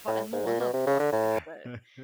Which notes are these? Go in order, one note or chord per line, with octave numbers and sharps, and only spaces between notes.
A2
G#2
A#2
B2
C3
C#3
D3
A2